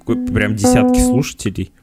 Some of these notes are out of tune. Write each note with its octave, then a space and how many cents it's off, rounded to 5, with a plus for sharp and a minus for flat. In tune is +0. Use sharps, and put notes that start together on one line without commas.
B3 +20
B3 +25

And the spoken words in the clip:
прям десятки слушателей.